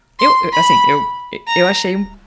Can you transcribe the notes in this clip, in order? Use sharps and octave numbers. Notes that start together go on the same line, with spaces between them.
C6
B5
A#5